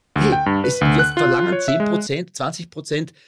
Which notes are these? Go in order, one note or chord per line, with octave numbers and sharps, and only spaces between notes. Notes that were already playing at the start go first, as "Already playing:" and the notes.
D2
G5
G2
B4
D2
F#6
F4
C#5
E5
G#3